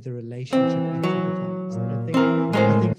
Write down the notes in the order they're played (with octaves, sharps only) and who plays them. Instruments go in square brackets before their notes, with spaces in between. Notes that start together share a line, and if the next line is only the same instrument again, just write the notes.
[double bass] E3 [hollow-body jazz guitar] C4
[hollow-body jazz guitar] F#3
[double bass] A#2
[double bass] E3 [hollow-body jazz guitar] C4 A#4
[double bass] A2 [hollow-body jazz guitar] G#3 A#4 C5